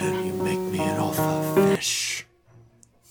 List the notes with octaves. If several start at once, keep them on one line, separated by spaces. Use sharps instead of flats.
F#3
F#3
D#3
D#3
G3